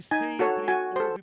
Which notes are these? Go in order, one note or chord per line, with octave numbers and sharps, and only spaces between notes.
D#4 G#5
F#4 A4 C#5 F#5
F#4 G#5
A4 C5 C6